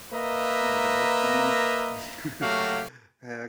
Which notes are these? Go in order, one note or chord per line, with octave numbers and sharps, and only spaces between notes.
A#3 B4 D#5 E5 A#5
F#3 A3 A#3 F#4 G4 F5